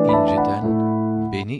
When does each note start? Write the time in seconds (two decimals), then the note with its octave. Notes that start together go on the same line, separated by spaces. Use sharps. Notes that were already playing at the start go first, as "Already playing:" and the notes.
Already playing: E3 A3 D4
0.09 B5
0.13 E5 A5
0.28 A5
0.37 F#5 B5
0.62 A2 A3 E4